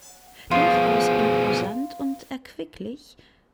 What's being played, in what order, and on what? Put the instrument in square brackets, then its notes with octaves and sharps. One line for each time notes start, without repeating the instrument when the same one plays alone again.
[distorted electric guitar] B2 F3 [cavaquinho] F4 [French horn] G#4